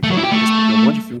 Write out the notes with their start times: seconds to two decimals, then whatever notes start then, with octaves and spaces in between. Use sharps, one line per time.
0.03 A3
0.10 F#3
0.17 E4
0.24 G4
0.31 A3